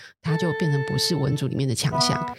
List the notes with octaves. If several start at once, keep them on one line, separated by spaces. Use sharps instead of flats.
A4
B3 E5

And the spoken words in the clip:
它就变成不是文组里面的强项。